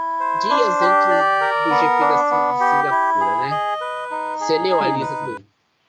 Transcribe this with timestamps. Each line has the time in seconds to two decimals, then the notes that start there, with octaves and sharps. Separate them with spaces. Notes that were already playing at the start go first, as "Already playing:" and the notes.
Already playing: E4
0.20 C5
0.50 D4
0.81 G4
1.10 D5
1.41 A#4
1.71 B3
2.01 D4
2.31 B3
2.60 G4
2.91 E4
3.21 G#4
3.51 D#5
3.81 B4
4.11 D#4
4.41 G#4
4.71 D#4
5.01 B4